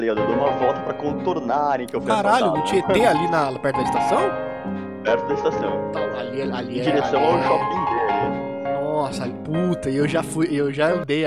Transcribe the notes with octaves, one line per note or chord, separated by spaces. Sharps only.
C#2 C#3 F3 C4 G#4 C5
A#4 C#5
D#5 G5
D#5 G5
F2 C3 G3 A#3 C#4
C3 G3 C#4
G5 A#5
G5 A#5
C#2 C#3 F3 C4
F5 G#5
G#5 C6
C2 C3 D#3 A#3 C#4 G#5 C6
G5 A#5
F5 G#5
C#5 F5
C5 D#5
G2 G3 C4
A#4 C#5
G#4
A#4
G#2 D#3 G#3 C#4 G#4 C5
A#4 C#5
C5 D#5
G2 G3 C4
C#5 F5
D#5 G5
F5 G#5
C#2 C#3 G#3 C#4 G5 A#5
G#5 C6
G#5 C6
A#5 C#6
G#5 C6
G5 A#5
F5 G#5
C#2 C#3 G3 A#3 C#4
C#5 F5
G#2 G3 C4
C5 D#5
C2 C3 D#3 G#3
G3 C5 D#5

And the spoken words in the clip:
ligado? Eu dou uma volta pra contornar a área em que eu fui Caralho, assaltado. no né? Tietê ali na, perto da estação? Perto da estação. Tá, ali, é- ali Em é. direção ali ao é- shopping dele. Nossa, puta, e eu já fui, eu já andei